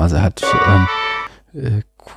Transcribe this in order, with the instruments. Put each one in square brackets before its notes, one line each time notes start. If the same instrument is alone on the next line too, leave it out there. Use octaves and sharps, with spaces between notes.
[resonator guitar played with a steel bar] C#5 [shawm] F#5 [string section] B5 D6 A#6
[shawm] A4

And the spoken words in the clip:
Also er hat ähm, äh,